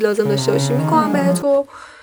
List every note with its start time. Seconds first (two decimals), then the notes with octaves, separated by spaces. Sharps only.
0.25 C#3
0.38 C3
0.51 C#3
0.79 D#3
0.93 A#3
1.02 G#3
1.13 F#3
1.22 F3